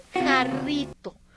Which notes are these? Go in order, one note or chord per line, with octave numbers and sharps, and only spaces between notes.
F#4
C3 F4
D2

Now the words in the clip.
jarrito,